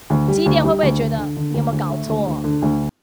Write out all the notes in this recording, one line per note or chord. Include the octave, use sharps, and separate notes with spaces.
D2
G3
D2
G3
D2
D2
D3
D3
D2
D2
A3
D2
D2
D3
D2